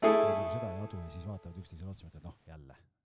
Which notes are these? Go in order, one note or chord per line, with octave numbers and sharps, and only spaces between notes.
A3 E4 G#4 A4